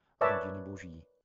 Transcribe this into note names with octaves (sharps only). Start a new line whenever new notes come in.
A#4 B4 C#5 D5 E5 A5